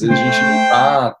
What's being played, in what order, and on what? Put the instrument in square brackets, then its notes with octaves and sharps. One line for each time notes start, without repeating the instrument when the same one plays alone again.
[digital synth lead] A3 [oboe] C5 [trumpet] G5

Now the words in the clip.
vezes a uhum. gente não está